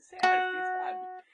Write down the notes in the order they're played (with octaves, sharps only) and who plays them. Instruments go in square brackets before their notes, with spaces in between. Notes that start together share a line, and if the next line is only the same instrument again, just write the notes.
[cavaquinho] F#4 F#5